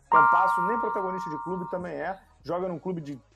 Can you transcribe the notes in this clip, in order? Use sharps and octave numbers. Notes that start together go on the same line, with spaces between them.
A#5 C6 D6 F6